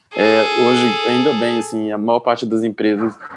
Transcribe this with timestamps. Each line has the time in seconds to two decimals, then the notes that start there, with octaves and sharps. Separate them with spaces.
0.15 G#4 A4